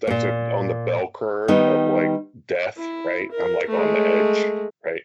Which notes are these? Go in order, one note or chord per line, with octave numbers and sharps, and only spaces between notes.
A#2 A#3
D#3 G3 B3 D#4
E4
A#4
G#3 A3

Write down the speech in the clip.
that's a, on the bell curve of like death, right? I'm like on the edge, right?